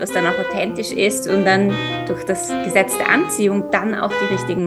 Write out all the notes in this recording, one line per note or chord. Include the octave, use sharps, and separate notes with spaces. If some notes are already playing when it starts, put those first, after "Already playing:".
Already playing: G4
C4 B4
C5
F4
F3
C4
C4
D4 G4
B2
B2 D#4
F4
B4
F4
C4 F4
B3
G3 G#4
D#3
D#3
D4
G#4
G#3
G#4 B4
B2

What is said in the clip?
was dann auch authentisch ist und dann durch das Gesetz der Anziehung dann auch die richtigen